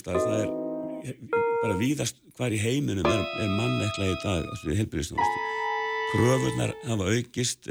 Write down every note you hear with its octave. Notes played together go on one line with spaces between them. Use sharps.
E3 C4 D#4 F#4 A4 D#5
A#4
F4 D5 E5 D#6
A4 G#5 A#5 B5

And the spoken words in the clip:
stað það er bara víðast hvar í heiminum er, er mannekla í dag við helbriðistjónustu kröfurnar hafa aukist